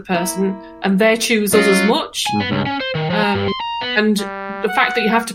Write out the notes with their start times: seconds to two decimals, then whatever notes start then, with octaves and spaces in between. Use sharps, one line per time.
0.14 A#3 E4
1.53 F#3 C#4 F4 D#5
2.27 G#5
2.40 B3
2.52 C#2
2.66 C#4
2.80 C5
2.95 D#3
3.10 F3
3.23 A#5
3.35 G2
3.48 C6
3.60 A#5
3.81 B3
4.18 G3
4.68 F#5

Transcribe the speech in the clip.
person and they choose us as much. Mm-hmm. Um, and the fact that you have to